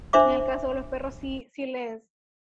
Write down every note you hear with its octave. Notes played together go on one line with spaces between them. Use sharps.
D4 C5 E5 D6